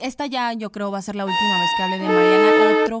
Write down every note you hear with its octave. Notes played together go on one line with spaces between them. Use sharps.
A#5
D#4 A4